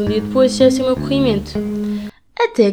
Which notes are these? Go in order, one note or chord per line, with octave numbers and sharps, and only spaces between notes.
G#2
C4
D2
G#3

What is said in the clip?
um dia depois já ser o meu corrimento. Até